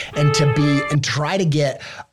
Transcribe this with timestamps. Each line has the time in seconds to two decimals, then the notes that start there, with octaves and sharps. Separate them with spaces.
0.13 G#4 A4
0.60 D5 C7